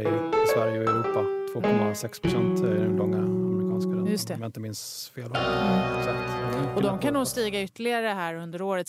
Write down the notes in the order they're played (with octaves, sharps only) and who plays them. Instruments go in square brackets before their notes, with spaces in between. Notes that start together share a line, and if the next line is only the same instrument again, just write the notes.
[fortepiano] E3
A4
C#5
E6
G4
G#3
[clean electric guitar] E3 F#3
[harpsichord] C2 F#2 [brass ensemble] B2 [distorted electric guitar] D#5 [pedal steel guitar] F5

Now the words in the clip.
i, i Sverige och Europa. 2,6 procent är den långa amerikanska räntan om jag inte minns fel. Mm. Exakt. Och de kan nog stiga ytterligare här under året.